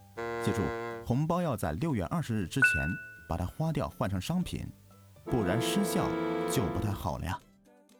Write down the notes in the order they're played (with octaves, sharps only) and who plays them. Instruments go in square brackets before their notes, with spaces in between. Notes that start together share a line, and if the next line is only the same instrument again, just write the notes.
[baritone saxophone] A#2
[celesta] F#6 E7
[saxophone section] F2 E3 F3 A#3 E4 A4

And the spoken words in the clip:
记住，红包要在六月二十日之前把它花掉换成商品，不然失效就不太好了呀。